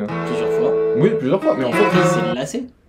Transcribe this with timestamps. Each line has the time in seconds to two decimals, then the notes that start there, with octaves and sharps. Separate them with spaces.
0.08 E2 A3
1.42 D#4
1.72 F3 E4 F#4
1.90 D#3 F3 F#3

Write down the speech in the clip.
hein. Plusieurs fois. Oui, plusieurs fois. Mais en fait, après, il s'est lassé.